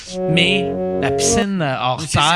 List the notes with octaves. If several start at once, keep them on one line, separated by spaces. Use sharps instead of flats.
F#3
F#2
C#3
F#2
F#3
F#2
C#3
F#2
A#3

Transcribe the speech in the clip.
mais la piscine euh, hors terre.